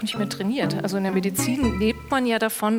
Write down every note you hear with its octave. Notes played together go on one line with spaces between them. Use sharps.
C#3 A#3 E6
D3 E3 G3 D4 E4
F#3 C4
B2 C#4 D#4 C7 C#7 D#7
D2 A#2 B5 E6 B6 D7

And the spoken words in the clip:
nicht mehr trainiert. Also in der Medizin lebt man ja davon,